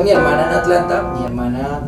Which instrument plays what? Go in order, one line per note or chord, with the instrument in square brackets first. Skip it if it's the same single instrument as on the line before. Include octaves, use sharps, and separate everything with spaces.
[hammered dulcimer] F3 B3 G5 D6